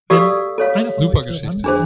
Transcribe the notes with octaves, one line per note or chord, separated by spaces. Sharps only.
G4 A4 D5 F5 D#6 E6
A4 C#5 F5
D4 G#4 C5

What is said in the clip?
Wenn einer von Super euch Geschichte, ja.